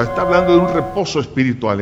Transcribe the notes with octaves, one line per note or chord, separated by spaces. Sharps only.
C#5 F5 F#5 C6